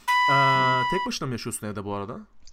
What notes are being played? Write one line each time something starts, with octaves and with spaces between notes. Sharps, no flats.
B5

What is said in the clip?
Ee, tek başına mı yaşıyorsun evde bu arada?